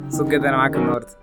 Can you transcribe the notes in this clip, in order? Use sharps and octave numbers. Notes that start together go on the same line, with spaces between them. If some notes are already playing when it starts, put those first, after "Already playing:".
Already playing: C#3 F#3 D#4
D#3
C#3
D#3
D#3 F#3 C#4 F#4 A#4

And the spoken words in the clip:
مبسوط جدا أنا معاك النهارده.